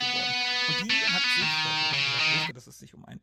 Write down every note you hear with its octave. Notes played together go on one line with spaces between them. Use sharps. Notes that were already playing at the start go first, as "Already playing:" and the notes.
Already playing: B3
A3
C#4
B3
D#3
C#3
D#3